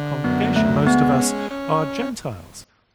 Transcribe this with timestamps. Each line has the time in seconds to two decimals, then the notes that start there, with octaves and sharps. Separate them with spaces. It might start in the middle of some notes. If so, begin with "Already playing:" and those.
Already playing: D3
0.24 F#2 B3
0.55 D2 A3
0.87 G#3 B3
1.19 C#4
1.51 C#4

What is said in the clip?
congregation. Most of us are Gentiles.